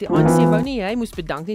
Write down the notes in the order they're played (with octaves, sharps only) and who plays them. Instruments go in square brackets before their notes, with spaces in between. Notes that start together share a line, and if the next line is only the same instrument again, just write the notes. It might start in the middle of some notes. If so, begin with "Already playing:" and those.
[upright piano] F3
[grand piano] D#3
[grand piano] E3 [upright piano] B3